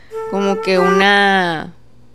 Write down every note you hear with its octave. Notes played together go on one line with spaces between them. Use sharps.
A4
G4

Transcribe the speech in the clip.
como que una,